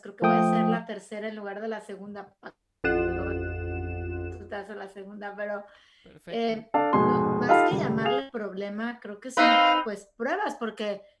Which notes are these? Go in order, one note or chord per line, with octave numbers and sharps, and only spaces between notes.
F3 A3 G5 D#6
A1 F2 F4 F#5 F#6 E7
D4 A4 D5 F5 A5
F1 G#2 B2 G#3 G#5 C6
D#4 F4 G4 A4 F5 B5
D#1 C#2 G3
G#4 F5 F7
C4 D#4 B4 F5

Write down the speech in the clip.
Creo que voy a hacer la tercera en lugar de la segunda. Tú te haces la segunda, pero eh, no, más que llamarle problema, creo que son pues pruebas, porque